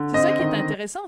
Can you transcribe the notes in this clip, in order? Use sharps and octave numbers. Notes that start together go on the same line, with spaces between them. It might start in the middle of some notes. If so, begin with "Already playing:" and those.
Already playing: D3
C4 D#5
D#3